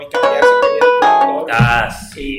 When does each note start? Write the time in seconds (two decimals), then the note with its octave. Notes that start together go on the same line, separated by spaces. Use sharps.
0.14 B4
0.23 B2 G#3 C#5
0.42 B4
0.62 C#5
0.81 B4
1.02 D#3 F#3 A3 G#4
1.21 C#4